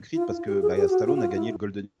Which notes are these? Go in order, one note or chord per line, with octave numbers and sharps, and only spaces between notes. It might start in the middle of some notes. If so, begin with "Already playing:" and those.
E4
F4
G4
G#4
G4
G4
F#4
F4
F#4
F4
E4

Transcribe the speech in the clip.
Creed parce que bah, Stallone a gagné le Golden